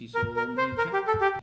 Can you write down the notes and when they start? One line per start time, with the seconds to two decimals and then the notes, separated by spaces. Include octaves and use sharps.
0.15 A#4
0.36 A#4
0.58 C5
0.78 A#4
0.93 G4
1.07 A4
1.21 G4